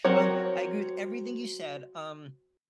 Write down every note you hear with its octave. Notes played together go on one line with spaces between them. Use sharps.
F#3 C4 A#4 C#5